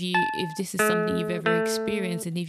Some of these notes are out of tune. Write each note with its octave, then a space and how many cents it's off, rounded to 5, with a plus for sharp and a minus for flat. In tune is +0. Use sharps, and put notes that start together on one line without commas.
A5 -20
G#3 +45
A3 +10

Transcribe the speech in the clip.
you if this is something you've ever experienced and if